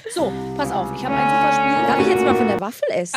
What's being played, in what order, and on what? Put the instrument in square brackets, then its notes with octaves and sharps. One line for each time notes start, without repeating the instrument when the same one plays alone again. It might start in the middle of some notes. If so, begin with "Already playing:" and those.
[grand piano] C2 C3
C#2 C#3
[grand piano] D2 D3 [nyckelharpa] C#4
[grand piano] A#2 A#3
[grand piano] A2 A3 [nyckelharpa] F#4
[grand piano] A#2 A#3
A2 A3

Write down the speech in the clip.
So, pass auf, ich habe ein super Spiel. Darf ich ähm, jetzt mal von der Waffel essen?